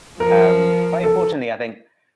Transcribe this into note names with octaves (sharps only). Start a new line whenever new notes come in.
F3 A#4
A4